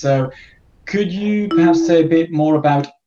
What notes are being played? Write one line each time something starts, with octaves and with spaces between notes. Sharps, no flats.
E4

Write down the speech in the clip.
So could you perhaps say a bit more about,